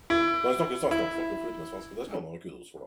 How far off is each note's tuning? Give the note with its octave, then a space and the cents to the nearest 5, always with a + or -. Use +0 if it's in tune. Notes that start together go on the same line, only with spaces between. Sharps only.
E4 +30
E4 +0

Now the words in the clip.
Men han snakker svensk, da. Snakker flytende svensk, det skal han ha kudos for.